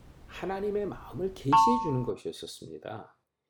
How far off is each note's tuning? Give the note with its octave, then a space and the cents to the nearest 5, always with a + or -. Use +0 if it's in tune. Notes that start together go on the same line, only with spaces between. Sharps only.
A5 +35 C#6 -15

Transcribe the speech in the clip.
하나님의 마음을 계시해 주는 것이었습니다.